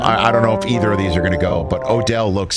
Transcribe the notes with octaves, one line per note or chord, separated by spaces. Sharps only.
G3
F3
D3
C3